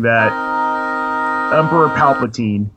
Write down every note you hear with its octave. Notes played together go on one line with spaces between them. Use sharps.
C4 D#4 A#4 D#5